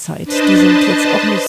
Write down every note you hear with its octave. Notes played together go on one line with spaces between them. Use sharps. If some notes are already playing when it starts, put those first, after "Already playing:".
D4 B4 C5 D#5 A5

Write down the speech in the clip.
Zeit. Die sind jetzt auch nicht